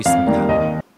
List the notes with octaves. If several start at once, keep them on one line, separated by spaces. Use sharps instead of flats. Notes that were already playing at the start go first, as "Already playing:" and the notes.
F2 F5
D#3 G3 A#3
D#2 D#5